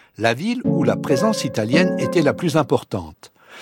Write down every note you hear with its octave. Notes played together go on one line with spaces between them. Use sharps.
D3 F3 A3 C#4
C#5
C5
F#3 A3 C4 C#5
C5